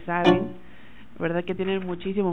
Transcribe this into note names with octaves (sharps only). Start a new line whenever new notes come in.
F#3 D4 F4 F#4